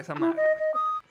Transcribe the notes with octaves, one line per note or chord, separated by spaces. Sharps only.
E4
D#5
D#5
D#6